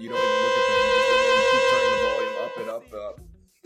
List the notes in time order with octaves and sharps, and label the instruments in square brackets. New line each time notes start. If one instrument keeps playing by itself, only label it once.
[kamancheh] B4 C5